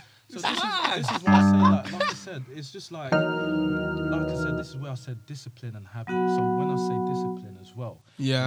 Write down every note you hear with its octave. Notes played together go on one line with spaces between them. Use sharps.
G2
D#2 D#3 E3 F#3 D#4 F6
F#3 B3 F#4 F#5 B5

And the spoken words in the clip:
So this is, this is what I say. Like, like I said, it's just like you. Like I said, this is where I said discipline and habit. So when I say discipline as well, you know Yeah.